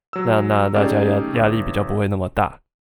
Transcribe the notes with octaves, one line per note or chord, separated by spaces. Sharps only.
F#3 E6
A3 C#4 D#4 G4 G#4 D5
G1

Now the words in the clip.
让那大家压压力比较不会那么大。